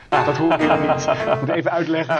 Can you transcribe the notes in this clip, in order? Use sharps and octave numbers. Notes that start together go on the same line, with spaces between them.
F#4 G#4 A5
F2 A#3 D#4
A3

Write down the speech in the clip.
Ah. Dat horen jullie niet. Ik moet even uitleggen.